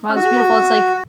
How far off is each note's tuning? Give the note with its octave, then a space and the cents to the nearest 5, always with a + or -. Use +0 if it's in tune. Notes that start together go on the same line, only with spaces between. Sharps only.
F#4 -5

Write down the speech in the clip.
Wow, it's beautiful. I'm- It's like